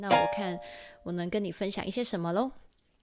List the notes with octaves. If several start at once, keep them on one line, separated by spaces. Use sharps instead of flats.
D5 F5 G#5 A#5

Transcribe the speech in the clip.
那我看我能跟你分享一些什么喽。